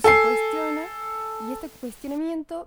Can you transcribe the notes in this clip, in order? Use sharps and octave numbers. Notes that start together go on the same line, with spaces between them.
A4 G#5 C7